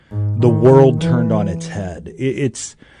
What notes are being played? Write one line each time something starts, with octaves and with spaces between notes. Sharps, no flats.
G#2
D#3
D#3
E3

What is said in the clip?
the world turned on its head. It, it's,